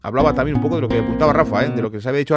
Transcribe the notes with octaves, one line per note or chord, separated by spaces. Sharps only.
A#1 B3 C#4
A#1
A2 B3 C#4
A2
A#1 A#3 C4
A#1
A2
A2
B2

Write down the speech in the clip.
Hablaba también un poco de lo que apuntaba Rafa, de lo que les había dicho